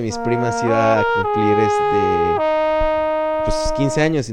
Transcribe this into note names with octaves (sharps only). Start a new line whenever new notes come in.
A#3
C#4
A#4
G#4
D#4